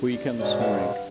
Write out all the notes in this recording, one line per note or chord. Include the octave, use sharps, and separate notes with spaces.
G#2 B2 G#3 C#5 D5
B4 F5 F#5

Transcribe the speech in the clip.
Will you come this morning?